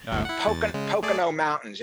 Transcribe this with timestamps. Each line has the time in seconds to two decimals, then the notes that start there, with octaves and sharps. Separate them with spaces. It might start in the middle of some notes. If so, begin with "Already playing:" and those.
0.11 G1 D2 A2
0.25 E4 F#5
0.47 E2 A6
0.74 C#3 G#3
1.03 A3 G#4 D5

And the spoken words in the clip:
Right. Pocono, Pocono Mountains.